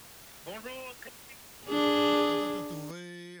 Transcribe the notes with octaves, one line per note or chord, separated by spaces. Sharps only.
D4 G#4